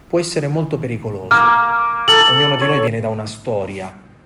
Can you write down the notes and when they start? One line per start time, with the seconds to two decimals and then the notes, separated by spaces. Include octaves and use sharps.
1.31 A#3 F6
2.08 A4 F#7
2.61 C#5